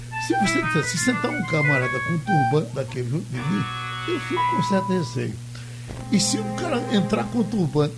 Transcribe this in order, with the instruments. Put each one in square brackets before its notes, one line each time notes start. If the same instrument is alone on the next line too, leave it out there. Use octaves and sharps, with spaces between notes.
[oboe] A5
G5
E4
D#4
B4
F4
D4
F#5
C6
B4
C#5
G5
[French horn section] F#3 [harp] D6 A6 D7
[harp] B5
[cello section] G#3 C4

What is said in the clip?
se você se sentar um camarada com um turbante daquele junto de mim, eu fico com certo receio. E se o cara entrar com o turbante